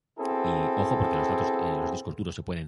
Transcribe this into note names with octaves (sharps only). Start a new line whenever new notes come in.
B3 C4 E4 F#4 G#4 A4